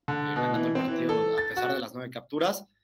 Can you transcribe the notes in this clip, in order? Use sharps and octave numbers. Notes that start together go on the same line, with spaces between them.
D3
B2
E3
C4
E3
A4
A6
F#4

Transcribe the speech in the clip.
eh, ganando el partido a pesar de las nueve capturas.